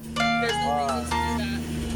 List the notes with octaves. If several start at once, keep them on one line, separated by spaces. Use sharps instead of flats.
D5 F5
G#4
E6
A#3 F4 A5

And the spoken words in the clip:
There's no reason to do that.